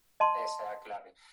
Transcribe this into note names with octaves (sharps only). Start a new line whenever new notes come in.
D#5 A5 C6